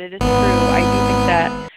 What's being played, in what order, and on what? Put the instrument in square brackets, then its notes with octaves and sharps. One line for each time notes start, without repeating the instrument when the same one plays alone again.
[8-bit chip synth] G#1 B3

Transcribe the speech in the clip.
It is true. I do think that